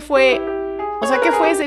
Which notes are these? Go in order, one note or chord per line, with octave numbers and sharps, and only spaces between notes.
G4
E4
G4
G#4
C#5
B4
A#4
G#4
G4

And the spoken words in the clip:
fue, o sea, qué fue ese